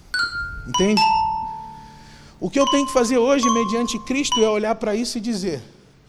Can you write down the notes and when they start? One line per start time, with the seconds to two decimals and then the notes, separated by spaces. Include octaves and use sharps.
0.14 F#6
0.19 F6
0.74 B5
0.97 A5
1.02 A#5
2.61 C6
2.67 B5
3.43 C#6
3.49 C6
4.32 B5